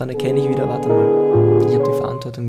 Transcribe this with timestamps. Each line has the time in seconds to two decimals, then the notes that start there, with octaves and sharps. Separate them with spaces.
0.15 D3 B3 G#4
0.89 E4 A#4 D#5
1.30 A2 F4 G4
1.79 C#5 C6